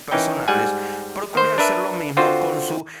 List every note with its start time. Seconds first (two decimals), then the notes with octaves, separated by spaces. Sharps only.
0.11 E3 C#4 D#4 A#4 G5
0.48 G#2 G3 F#5 G#5
1.35 D#3 C5
1.58 D4 A#4 B4 E5
2.17 D3 C4 F4 F#4 C5